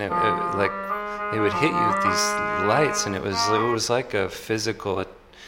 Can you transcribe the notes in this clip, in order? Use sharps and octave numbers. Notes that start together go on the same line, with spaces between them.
F3
F3
G3
G#3
G#3
G#3
F3
F3
G3
G#3
A#3
C#4